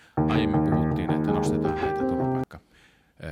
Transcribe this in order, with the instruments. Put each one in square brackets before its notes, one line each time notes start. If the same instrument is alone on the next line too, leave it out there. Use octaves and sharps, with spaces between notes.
[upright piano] D#2
D#2
D#2
D#2
D#2
D#2
G#3
D#2
G4
G4
C4
C3